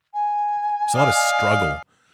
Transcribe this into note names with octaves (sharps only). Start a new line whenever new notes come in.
G#5
D5 D#5 F5